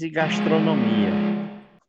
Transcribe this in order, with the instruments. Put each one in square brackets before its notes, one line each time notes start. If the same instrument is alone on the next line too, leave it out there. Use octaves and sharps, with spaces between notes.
[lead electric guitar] F3 G#3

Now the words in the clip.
e Gastronomia.